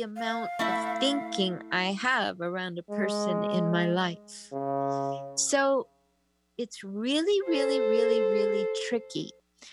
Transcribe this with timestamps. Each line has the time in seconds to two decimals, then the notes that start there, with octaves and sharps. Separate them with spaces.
0.16 F5
0.59 A3 E4 E5
2.90 G#3
4.53 C#3
7.44 A4 C5